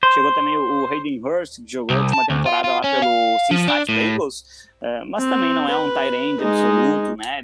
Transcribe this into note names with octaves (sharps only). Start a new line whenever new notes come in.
C5
C2
A5
D2
F4
F4
C#4
F5
F3
D4
A2
C4
B4
G#3 D#4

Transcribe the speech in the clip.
Chegou também o, Hayden Hurst, que jogou a última temporada lá pelo Cincinnati Bengals, mas também não é um tight end absoluto, né?